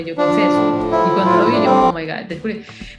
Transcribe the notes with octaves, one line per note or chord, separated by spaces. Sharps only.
F3 D4
F3
A2
A2
F3 E4
F3
A2 F4
E4
A2 D4
G3 C4